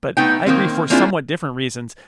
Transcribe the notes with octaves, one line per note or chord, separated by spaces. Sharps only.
A3 B3 D#4 G5
D#3 A#3 C4
A#3 C4 D4 E4 F4 G#4